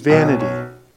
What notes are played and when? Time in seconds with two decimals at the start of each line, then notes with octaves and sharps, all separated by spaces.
0.10 B1 B2 F#3 D#5
0.25 C#5
0.40 C#5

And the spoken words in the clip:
vanity,